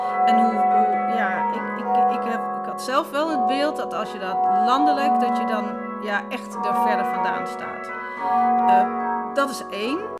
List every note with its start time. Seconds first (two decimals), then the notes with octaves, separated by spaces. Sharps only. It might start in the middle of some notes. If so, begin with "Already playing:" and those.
Already playing: G#2 F#3 B3 B4
0.09 C#5 E5
0.30 C#5 E5
0.41 F#5
0.51 C#5 E5
0.71 D#5 F#5
0.92 C#5 E5
1.12 C#5 E5
1.27 D#5
1.33 A#4 C#5
1.54 C#3 E3 G#3 G#4 B4
1.81 F#4 A#4
2.09 E4 G#4
3.19 F#2 C#3 G#3 B3
4.03 G#4 B4
4.23 F#4 A#4
4.44 E4 G#4
4.59 B4
4.65 F#4 A#4
4.85 A#2 G#3 B3
5.06 B4 D#5
5.27 C#5 E5
5.47 C#5 E5
5.69 C#5 E5
6.51 B2 A#3
6.71 A#4 C#5
6.92 B4 D#5
7.13 A#4 C#5
7.34 C#5 E5
7.61 C#5 E5
7.89 B4 D#5
8.16 F#2 C#3 F#3 A#3 A#4 C#5
8.37 G#4 B4
8.58 F#4 A#4
8.79 E4 G#4
9.00 D#4
9.82 F#2 C#3 E3 C#4 E4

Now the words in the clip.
En hoe, hoe ja, ik, ik, ik, heb, ik had zelf wel het beeld dat als je dat landelijk, dat je dan ja, echt er verder vandaan staat. dat is één.